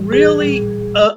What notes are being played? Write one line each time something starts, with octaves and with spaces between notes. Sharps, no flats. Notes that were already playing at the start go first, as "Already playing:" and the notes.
Already playing: A2 E3 G3
G#4
A#2 G3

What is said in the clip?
really uh,